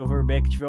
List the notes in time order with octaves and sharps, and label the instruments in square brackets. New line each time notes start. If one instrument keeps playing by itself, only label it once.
[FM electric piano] C2